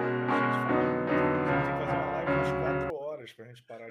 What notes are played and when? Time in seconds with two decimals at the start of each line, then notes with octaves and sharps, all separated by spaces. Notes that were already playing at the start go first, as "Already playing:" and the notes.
Already playing: B2 G#3 C#4 F#4 A#4
0.28 B2 G#3 C#4 F#4 A#4
0.68 F2 D3 F#3 B3 D#4
1.07 F2 D3 F#3 B3 D#4
1.47 C#2 C#3 F3
1.87 C#2 C#3 F3
2.26 D2 C#3 F#3
2.66 C#3 F#3